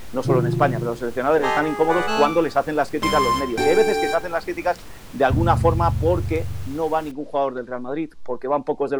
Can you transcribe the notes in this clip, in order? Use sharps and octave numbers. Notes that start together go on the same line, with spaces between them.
B2 D3 F3 F4 F#4
G4 A4 D#5 G#5 A#5 C6
G#4
G#4 B4 D5 F#5
A3 G#5 D#6 E6 F#6
D6
C2 C6
D4 F#4 A4 G5
G1 D#2 B2 A3